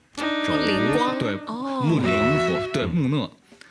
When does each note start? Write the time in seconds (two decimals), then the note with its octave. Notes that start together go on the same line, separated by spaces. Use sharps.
0.18 D4 D#4
2.01 F#4 E5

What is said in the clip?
轴不灵光对，哦木灵活，对木讷。